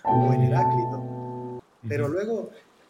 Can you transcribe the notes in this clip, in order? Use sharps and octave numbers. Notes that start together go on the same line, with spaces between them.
A5
B2 A3 G5
A5